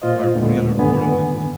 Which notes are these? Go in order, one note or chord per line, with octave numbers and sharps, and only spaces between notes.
A#2 F4 C5 D#5
D#2 A#2 D3 G#3 A3 B3
G2 D3 D#3 B3 G#5